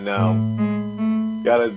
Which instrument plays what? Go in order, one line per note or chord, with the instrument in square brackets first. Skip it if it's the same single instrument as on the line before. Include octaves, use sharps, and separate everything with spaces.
[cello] A2
G#3
A3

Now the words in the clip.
no. Gotta,